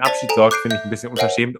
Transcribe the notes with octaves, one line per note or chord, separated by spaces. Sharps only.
C5 D5 A5 A6 B6 F7
A4 G#5 A#5
D6 F#6 G6 C7 D7
E5 G6
A#4 C5 C#5 E5 F#5 G#5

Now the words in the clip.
Abschied sorgt, finde ich ein bisschen unverschämt.